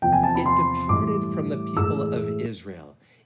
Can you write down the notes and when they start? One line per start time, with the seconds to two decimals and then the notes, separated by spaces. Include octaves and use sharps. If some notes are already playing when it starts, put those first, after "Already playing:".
0.02 E2 C3 F3 G5
0.13 G#5
0.23 A5
0.35 B5
0.46 C6
0.89 A2 E3 G3 D6
1.76 A2 E3 G#3 E6